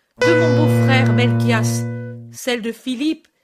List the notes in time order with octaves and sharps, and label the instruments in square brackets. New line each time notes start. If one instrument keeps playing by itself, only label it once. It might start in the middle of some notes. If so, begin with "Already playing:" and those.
[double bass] A#2 [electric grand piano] B4